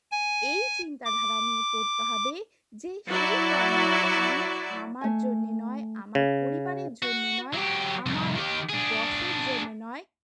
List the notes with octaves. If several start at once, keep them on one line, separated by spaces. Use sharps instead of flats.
G#5
D6
F#3 E4 F#4 D5
A3 G#5
C#3
F#4
F#3 G4
C2 F2
D#3 G4
D4 G#4